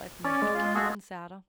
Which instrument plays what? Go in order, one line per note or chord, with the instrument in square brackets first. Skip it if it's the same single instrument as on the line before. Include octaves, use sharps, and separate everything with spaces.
[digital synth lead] C#4 [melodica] D5
[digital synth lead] G#3
[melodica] F4
F#4 G#4 A4